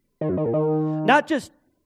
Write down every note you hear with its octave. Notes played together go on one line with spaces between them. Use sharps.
D#3
F#2
D#3
A#2
D#3